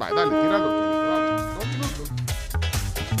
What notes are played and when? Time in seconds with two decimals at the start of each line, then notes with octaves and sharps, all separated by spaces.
0.11 G#4
0.30 D#4